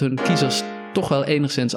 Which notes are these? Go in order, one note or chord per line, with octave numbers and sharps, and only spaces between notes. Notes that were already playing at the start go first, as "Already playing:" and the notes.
G#3 A#3 C#4 D4 F4 G4